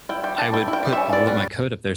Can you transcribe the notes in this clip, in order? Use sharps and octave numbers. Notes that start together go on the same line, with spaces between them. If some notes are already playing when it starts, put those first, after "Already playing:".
E4 G5
G3 G5
G3 A5
E4 G5
E4
G5
G3
C#4 E5
B3 D5
G3